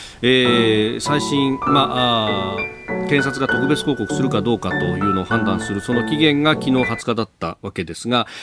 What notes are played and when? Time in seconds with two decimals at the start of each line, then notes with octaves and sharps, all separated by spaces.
0.45 A2 F#3 A3 E6
1.05 A2 F#3 A3 B5
1.36 B5
1.62 D6
1.67 B2 A3 E6
1.97 A6
2.27 B2 A3 B6
2.58 D7
2.88 B2 F#3 A3 B6
3.18 F#6
3.48 B2 F#3 A3 F#6
4.09 D3 F#3 A3
4.70 D3 F#3 A3 A6
5.01 E6
5.31 A2 A3 F#6
5.61 A6
5.92 A2 A3 A6
6.52 B2 F#3 A3
6.78 D7
6.83 B6